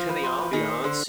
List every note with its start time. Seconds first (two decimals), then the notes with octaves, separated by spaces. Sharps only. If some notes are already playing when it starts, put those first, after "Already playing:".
Already playing: F3
0.09 B4
0.23 C6
0.38 B4
0.53 D#3 G#4
0.69 C5
0.84 D3 C5